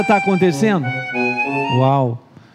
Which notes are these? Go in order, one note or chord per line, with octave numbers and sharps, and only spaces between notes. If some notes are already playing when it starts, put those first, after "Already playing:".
Already playing: G5
C#3
C3 F#5
B2 G#5
C#3 A5
A#5